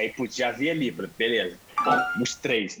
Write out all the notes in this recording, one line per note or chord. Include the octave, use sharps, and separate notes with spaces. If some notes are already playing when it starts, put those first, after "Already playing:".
D6
E6
F#5
F6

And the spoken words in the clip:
Aí, putz, já vi ali, beleza. Os três.